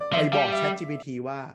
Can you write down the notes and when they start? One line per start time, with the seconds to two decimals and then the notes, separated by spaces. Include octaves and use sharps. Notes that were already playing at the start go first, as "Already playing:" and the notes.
Already playing: D5
0.13 F3 E5
0.32 G3 F5
0.52 E5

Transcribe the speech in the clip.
ไปบอก Chat GPT ว่า